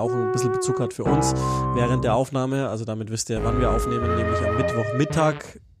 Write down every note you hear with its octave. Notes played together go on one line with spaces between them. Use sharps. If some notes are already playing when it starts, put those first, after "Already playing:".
F#4
C2 F#5 G#5 B5
C6
G#1 C#2 G#4
F2 D#5
D3